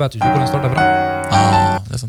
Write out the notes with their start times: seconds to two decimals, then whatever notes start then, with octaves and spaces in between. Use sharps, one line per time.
0.21 F#2 D#3 F#3 G5
0.77 F#2 D#3 F#3 F#5
1.33 F#2 D#3 F#3 G5
1.53 A5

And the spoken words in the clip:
vet jo ikke hvor den starter fra. Ah, det er sant.